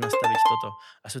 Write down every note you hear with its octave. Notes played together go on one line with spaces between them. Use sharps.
G#4
C5
A5
A5
C6